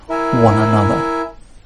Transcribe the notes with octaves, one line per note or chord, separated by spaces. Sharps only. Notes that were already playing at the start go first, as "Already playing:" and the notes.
E4 A#4 E5 G#5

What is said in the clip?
one another.